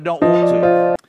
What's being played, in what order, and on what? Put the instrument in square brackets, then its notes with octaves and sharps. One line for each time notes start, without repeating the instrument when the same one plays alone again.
[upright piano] F3 [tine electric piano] D#5
[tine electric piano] D5
[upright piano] F4 [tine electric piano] C5